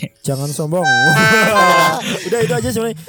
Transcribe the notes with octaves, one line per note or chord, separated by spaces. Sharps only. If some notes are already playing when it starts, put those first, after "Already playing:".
G5
A3
C5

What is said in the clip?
Jangan sombong. Udah itu aja sebenarnya.